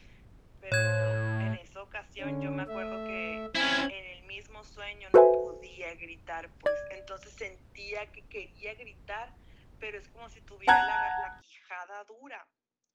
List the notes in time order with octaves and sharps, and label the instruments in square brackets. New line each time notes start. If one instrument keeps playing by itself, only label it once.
[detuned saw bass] A2 [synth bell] C#5 G#6
[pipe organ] D3 C#4
A3 E5
[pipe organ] C4 G#5 G#6 [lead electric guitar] C#4 E4
[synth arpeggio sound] F#4 A4 B4 C5 E5 G#5
D5 G#6
[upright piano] F#5 A5 A#5 F#6 G#6